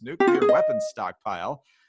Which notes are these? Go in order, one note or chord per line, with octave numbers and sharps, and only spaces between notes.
G4
F4
F#4
G#4
D#5